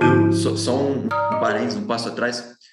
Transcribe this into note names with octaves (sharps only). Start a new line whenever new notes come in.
G#2 D3 F3 D#4 E4 G6
D5 A#5 D#6 F6
D#5 D6
G#4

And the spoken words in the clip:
Eu só, só um, um parênteses, um passo atrás